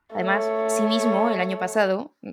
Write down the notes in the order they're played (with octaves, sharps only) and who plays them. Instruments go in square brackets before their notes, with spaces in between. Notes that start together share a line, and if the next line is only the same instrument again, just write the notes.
[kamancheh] A3 C#5